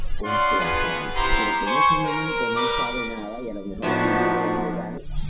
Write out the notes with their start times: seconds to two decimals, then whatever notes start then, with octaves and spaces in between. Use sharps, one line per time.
0.24 C#4 F4 D5 F#5 C6
0.59 B3 D4 F4 F#4 G#4 B4
1.14 B3 E4 G4 C5 A#5 C6
1.65 C5 G#5 C#6
2.05 A#4
2.55 G3 A#4 B4 D6
3.83 A2 F3 B3 D4 D#4 F#4